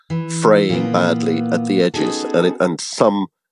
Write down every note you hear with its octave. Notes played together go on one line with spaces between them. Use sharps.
E3
A#2 E3 A#3 B3
B3 C#4 D#4 F#4 G#4 A4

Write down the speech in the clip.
fraying badly at the edges. And, it, and some